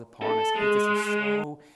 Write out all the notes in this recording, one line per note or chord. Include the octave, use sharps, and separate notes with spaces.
A4
G#3